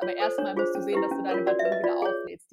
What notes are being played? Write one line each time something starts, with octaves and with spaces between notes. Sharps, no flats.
F4 C#5
A4 C5
D4 C#5
F4 G#4 C5
C#4
E4 G4 B4
C#4
F4 A#4 C#5
F#4 D5
E5
B4
D#5
F4 D5
G#4 C#5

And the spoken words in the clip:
Aber erstmal musst du sehen, dass du deine Batterie wieder auflädst.